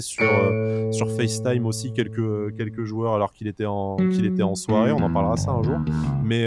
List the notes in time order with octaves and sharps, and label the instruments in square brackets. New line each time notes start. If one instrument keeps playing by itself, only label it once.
[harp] A2 C#7 D7
[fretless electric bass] F#3
A2
E2
G1
D#2
D#2
C#2